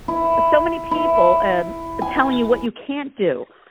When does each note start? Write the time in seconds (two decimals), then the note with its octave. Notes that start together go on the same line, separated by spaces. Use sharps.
0.08 E4
0.91 E4
2.02 G#5